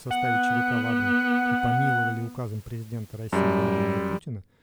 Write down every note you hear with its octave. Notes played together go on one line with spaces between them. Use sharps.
B3 F#5
F#2 G3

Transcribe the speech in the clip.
составе ЧВК «Вагнер», и помиловали указом президента России Владимира Путина,